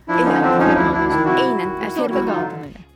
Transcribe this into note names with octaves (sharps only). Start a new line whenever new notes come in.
F3 D4 E4
D3 C#4 D#4
F3 C4 D4
F2 C#4 D#4
D2 D4 E4
D2 D4 E4
D#3 D4 E4
C3 E4 F#4
F#3
D#3
D#3
D#3
F#3 E4 F#4
D3 D#4 F4